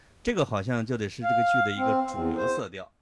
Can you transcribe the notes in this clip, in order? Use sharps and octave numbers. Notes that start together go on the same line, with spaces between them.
F5
C4
E2
C5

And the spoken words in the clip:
这个好像就得是这个剧的一个主流色调。